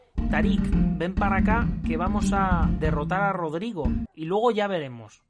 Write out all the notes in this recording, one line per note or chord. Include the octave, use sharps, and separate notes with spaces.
A#3
G#3
G3
G3
F3
G#3
G#3
G3
F3
E3
A#3
G#3
G3
F3
F3
F3
E3
A#3